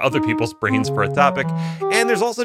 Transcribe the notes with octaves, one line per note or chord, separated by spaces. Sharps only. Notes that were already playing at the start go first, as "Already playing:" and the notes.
D#4
C4
C#3
F#3
E3
G4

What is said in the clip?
other people's brains for a topic. And there's also